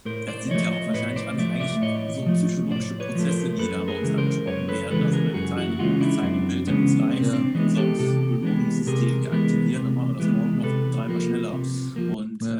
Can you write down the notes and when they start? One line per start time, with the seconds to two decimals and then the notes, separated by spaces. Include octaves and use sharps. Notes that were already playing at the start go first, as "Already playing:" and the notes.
0.05 A2 A#4 C5
0.28 C5 D5
0.50 F3 A3 C#5 D#5
0.72 C#5 D#5
0.94 A2 B4 C#5
1.16 C5 D5
1.38 F3 A3 D5 E5
1.60 D5 E5
1.82 A2 C#5 D#5
2.26 F3 A3
2.70 A2 C5 D5
3.00 B4 C#5
3.15 F3 A3
3.29 A#4 C5
3.58 F#2 A4 B4
3.88 G#4 A#4
4.03 C#3 E3 G#3
4.18 A#4 C5
4.47 F#2 B4 C#5
4.68 A4 B4
4.91 C#3 E3 G#3 A4 B4
5.13 G#4 A#4
5.34 F#2 F#4 G#4
5.57 E4 F#4
5.79 C#3 E3 G#3 D#4 F4
6.01 D4 E4
6.23 F#2 C4 D4
6.67 C#3 E3 G#3 B3 C#4
7.11 C3 C4
7.33 C4 D4
7.55 E3 G#3 B3 C#4 D#4
7.77 G4 A4
7.99 C3 G4 A4
8.43 E3 G#3 B3
8.87 C3 G#4 A#4
9.32 E3 G#3 B3
9.76 C3
10.20 E3 G#3 B3
10.63 C3 A4 B4
11.08 F3 A#3
11.52 C3
11.96 F3 A#3